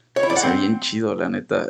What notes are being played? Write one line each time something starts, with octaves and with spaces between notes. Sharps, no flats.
C#5
E4
D5
F#5
C4